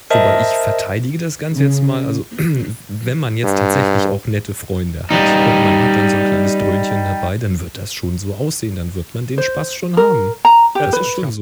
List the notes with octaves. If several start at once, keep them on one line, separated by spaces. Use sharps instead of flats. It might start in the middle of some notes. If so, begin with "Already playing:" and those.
A#4 C5 D#5 E5 A5
C#3
G2
G3 D#4
C5
A#4
A#5
G4
B4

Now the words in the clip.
Wobei Oder- ich verteidige das Ganze jetzt mal. Also, wenn man jetzt tatsächlich auch nette Freunde hat und man hat dann so ein kleines Dröhnchen dabei, dann wird das schon so aussehen. Dann wird man den Spaß schon haben. Das Äh, ist schon so.